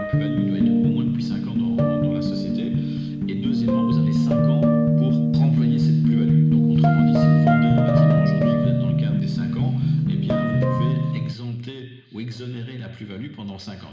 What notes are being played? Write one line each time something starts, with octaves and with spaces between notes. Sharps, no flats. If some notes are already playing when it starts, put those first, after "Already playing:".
Already playing: D#5
D3
G3
A#3
D3
D3
G3
A#3
D3 D5
D3
G3
A#3
D3
D3
G3
A#3
A#3 C5
D#3
A#3
D5
D#3
A#3 D5
D#3
A#3
D#3
A#3
D#3
A#3
D#3
A#3
D#3
F5
A#3
D#5
D#3
A#3 F5
C3
D#5
D5
D#3 D#5
D#5
G3
A#3 D5
C3
D#3
G3
A#3
C3
D#3
G3
A#3 D#5
C3
C5
D#3